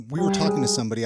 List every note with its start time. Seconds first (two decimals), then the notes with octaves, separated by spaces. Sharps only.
0.18 G3
0.41 G#3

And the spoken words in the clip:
We were talking to somebody.